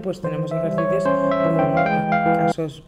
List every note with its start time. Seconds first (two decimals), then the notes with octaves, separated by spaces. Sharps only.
0.24 E3 C5
0.51 E5
0.64 G3
0.78 C#5
1.05 C#4 C5
1.31 E5
1.45 E3
1.59 G5
1.77 F5
1.85 G#3 G5
2.12 F5
2.26 E3